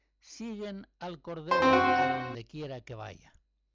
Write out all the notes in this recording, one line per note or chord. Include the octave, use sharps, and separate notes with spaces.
C5
C4
F#4